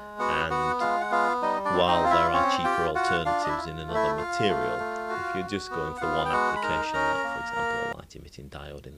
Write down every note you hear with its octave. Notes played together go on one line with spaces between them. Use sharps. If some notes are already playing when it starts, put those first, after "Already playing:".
Already playing: G#3
B3 F#4 F#5
B3 F#4 F#5
G#3 F4 F5
F#5
B3 F4 F5
G3 D#4 D#5
D4 D5
C4
D#4 D#5
F4 F5
E4 E5
C4 C#4 C#5
F4 G4 G5
F4 F#4 F#5
D4 F4 F5
D#5
E4 E5
F4
A3
E4 E5
F4 F5
A3
A3
F#4
F#4
B3
F#5
B3 F4 F5
G5
G#3 F#4 F#5
B5
D#4 A#4 A#5
C#4 A#4 A#5
A#3
A#3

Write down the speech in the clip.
and while there are cheaper alternatives in another material, if you're just going for one application, like for example a light emitting diode in